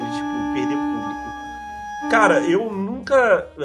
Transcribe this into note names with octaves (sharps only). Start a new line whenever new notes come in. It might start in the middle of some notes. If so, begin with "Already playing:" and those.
D4 G#5
D4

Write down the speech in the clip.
De tipo, perder público. Cara, eu nunca.